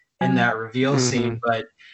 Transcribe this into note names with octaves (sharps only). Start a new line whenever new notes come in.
F#3 G#5